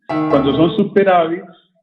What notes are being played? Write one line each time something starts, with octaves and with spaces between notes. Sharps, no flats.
D#3 E5
D#2 E5
A3